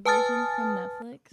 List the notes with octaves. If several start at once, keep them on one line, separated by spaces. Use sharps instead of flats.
B4 G#5 A5 D#6 F6 A6